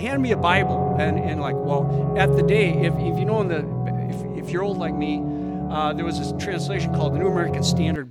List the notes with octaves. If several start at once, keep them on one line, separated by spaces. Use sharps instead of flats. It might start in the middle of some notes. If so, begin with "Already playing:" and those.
Already playing: F2
C3
F#1
F#1
F2
C3
F#1
F#1
C#3
E3
C#2
C#2
C#3
E3
C#2
C#2
B2
G#3
B1
C4
B2
G#3
B1
C4
D3
F#3
D2
A#3
D3
F#3
D2
A#3
E2
C#3
F#1
F3
E2
C#3
F#1
F3
F2
C3